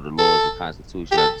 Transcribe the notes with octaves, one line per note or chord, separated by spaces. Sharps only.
A4
G4
A4